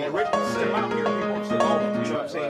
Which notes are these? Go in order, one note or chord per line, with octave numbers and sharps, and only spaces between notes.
F5
D#5
G#3 C#5
A#2
A#4
G#3
A#2 G#4
G#3 A#4
G#3 C#5
G#3 D#5
G#3
A#2 D#5
G#3 C#5
D#5
G#3
A#2